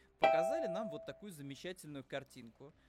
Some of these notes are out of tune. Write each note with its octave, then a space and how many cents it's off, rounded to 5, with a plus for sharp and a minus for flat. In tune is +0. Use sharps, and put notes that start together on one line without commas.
E5 -10 G5 +0